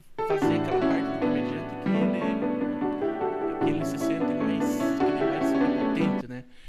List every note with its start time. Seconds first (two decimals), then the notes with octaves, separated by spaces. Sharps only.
0.18 A4
0.30 G4
0.42 A2 E3 D4 F#4
0.71 F#4
0.81 C#4 E4
1.22 B3 D4
1.86 G3
1.94 A3
2.01 G3 B3
2.21 A3 C#4
2.42 B3 D4
2.61 B3 D4
2.81 D4 F#4
3.01 E4 G4
3.21 F#4 A4
3.41 E4 G4
3.61 A2 E3 D4 F#4
3.80 C#4 E4
4.01 C#4 E4
4.20 B3 D4
4.40 A3 C#4
4.60 B3 D4
4.80 C#4 E4
5.00 D4 F#4
5.20 E4 G4
5.41 C#4 E4
5.55 C#4
5.60 B3 D4
5.80 A3 C#4
6.00 G3 B3